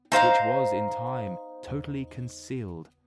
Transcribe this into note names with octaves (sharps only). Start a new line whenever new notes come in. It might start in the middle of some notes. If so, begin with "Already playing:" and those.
D#4 C5 F5 A#5